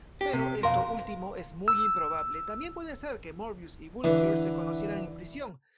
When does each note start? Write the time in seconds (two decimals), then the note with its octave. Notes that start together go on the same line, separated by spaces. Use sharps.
0.21 G4
0.33 C3
0.63 B1 F2 A#4 F5 C6
1.68 E6
4.04 D3 E3